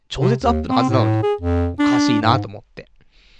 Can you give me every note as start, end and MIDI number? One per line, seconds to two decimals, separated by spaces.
0.19 0.33 48
0.42 0.60 39
0.69 0.86 60
0.89 1.20 45
1.22 1.34 68
1.41 1.69 41
1.79 2.18 62
2.21 2.41 44